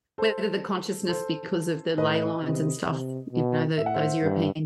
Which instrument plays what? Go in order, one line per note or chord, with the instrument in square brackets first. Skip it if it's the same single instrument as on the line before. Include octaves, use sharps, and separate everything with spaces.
[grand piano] A4 C5
A4 C5
[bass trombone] A2 [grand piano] B4 D#5
[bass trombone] C3
C3
B2
[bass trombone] A2 [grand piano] E5
[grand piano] F#5
C5 E5
[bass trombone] G2